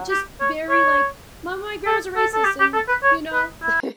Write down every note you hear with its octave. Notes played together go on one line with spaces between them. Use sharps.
G4
C#5
C#5
A4
A4
A4
G4
G4
A4
B4
C#5
B4
E4